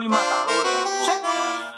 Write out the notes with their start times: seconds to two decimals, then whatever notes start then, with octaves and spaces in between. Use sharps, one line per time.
0.12 D4 F4 C5
0.47 A3 A#4 C5
0.64 C4 F#4 B4
0.85 G4
1.24 E4 F4 D6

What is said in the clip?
tahun. Ya. Set. Ya.